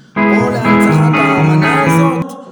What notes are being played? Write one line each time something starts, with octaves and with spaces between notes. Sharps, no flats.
G#3 B3 E4 G#4
B2
G#3 B3 E4 G#4
D#3
A3 C#4 G#4
D#3
A3 C#4 G#4
E3